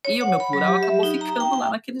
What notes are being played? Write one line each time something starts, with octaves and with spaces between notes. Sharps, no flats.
C#5
F#5
B5
F#3
G4
E5
D#4
A#5
G5
G5